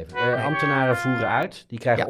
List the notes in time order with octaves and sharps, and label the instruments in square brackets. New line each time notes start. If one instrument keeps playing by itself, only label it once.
[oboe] F#4 [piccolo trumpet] B4
[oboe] G4
[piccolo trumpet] C#5
[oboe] F4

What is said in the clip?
geven. Nee. Ambtenaren voeren uit, die krijgen Ja.